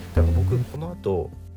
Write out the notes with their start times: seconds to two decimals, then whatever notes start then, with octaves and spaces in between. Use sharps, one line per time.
0.16 E2
0.39 F#2
0.51 B2